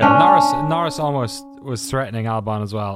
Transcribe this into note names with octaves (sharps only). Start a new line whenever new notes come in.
C#4 D4